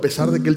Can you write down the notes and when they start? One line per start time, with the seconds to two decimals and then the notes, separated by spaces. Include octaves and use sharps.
0.17 D#3
0.21 B3
0.24 G3